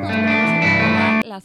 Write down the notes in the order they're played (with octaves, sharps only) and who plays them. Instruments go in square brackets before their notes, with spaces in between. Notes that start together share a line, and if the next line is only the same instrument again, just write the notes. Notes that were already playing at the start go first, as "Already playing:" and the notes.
Already playing: [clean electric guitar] G2
A3
D4
E3
G2 E4
A3
D4